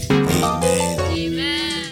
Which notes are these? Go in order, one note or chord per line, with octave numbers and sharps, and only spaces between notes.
D3 G3 A#3 C4 F#4 G#4
G#1 F#2 D#3 F3 A#4 D#5
D#5 F5 G5 A5 D6 D#6
B4 C5 G#5
D5 A5
F2 F#4 C#5 C#6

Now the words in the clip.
Amen. Amen.